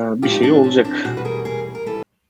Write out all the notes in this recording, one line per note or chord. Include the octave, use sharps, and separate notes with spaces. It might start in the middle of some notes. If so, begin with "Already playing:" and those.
A2 F3 G#3 F4 G4
D#4
C4 D4
C#4
C4 D4
E2 B2 G3 F#4 G#4
B4
G#4 A#4
G#4 A#4
A#4
E3 G3 A4 B4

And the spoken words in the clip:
bir şey olacak.